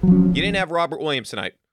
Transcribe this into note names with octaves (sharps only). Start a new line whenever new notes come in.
F3 F#3 C#4